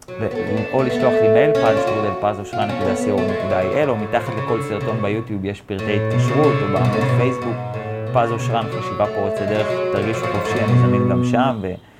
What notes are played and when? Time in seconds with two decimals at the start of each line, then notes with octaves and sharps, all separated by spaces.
0.08 F#3
0.31 B3
0.35 A3
0.47 B3
0.57 D4
0.79 A3
0.90 B3
1.00 A3
1.55 C#4
1.66 D4
1.77 F4
1.87 F#4
2.53 F4
2.62 D4
2.69 C#4
2.81 A3
2.85 B3
3.18 A3
3.28 G#3
3.40 F#3
3.50 F#3
3.62 D3
3.72 G#2
3.83 G#2
3.99 A2
4.16 F3
4.26 C#3
4.37 C#3
4.48 D3
4.81 C#3
4.88 B2
5.79 A2
6.11 B2
6.28 C#3
6.43 D3
6.76 B2
6.85 G#2
6.93 A2
7.01 C#3
7.09 B2
7.42 G#2
7.74 A2
8.07 B2
8.17 C#3
8.29 C#3
8.39 B2
8.50 D3
8.61 D3
8.72 F#3
9.05 A3
9.37 G#3
9.48 G#3
9.55 F#3
9.59 G#3
9.70 F#3
9.96 D3
10.02 F3
10.13 F#3
10.23 F3
10.35 G#2
10.45 A2
10.51 G#2
10.56 A2
10.68 B2